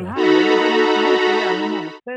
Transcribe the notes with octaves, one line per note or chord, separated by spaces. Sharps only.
D#4 F#4 A4 A#5 B5